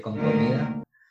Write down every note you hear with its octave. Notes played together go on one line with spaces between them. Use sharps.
D2 D#3 A#3 A#4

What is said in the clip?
con comida.